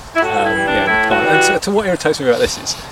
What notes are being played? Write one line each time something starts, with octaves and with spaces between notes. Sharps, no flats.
E4
A2 F#4
E4
E3 G3
D4
A2 E4
F#4
E3 G3
F#4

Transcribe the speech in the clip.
Um, yeah, in the past. And to, to what irritates me about this is,